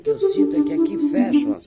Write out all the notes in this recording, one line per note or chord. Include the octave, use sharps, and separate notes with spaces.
A4
G4
D4
D4
E4
D4
B3
D4